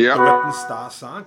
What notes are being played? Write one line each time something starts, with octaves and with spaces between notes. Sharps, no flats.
B3 F#4 B4 F#5